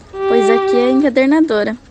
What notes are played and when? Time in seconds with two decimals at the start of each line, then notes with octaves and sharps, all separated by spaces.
0.18 G4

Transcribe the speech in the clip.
Pois aqui é a encadernadora.